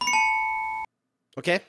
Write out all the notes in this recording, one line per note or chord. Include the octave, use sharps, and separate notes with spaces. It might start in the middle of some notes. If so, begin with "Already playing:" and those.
B5
C#7
A5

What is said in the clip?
OK,